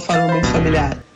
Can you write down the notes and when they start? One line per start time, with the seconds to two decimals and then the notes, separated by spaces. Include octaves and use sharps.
0.14 F5 A6
0.29 C5 B5
0.43 D1 G2 B2